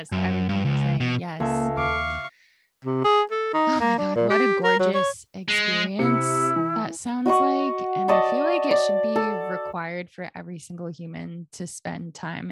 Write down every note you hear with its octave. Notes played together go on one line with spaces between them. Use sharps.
F#2
G2
C#2
B2
C#2 A#3 A4 E5
D#2 F5 C#6 D6
C3
G#4
A4
D#4
A#3
D4
A#2
G4
A#4
F#3
C#5
G#3
C3 E4 C#7
E3
F#4 D#5 F#5 C#6
D5 D#5 A5 C#6
D5
A4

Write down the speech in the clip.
yes. Everything you're saying. Yes. Oh my god. What a gorgeous experience that sounds like. And I feel like it should be required for every single human to spend time